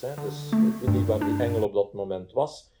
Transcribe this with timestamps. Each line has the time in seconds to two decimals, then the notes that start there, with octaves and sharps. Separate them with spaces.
0.18 D3
0.53 A3
0.87 G2
1.21 D4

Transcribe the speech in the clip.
Hè. Dus ik weet niet waar die engel op dat moment was.